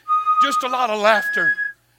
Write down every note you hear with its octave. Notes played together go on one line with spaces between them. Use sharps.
D#6
G#6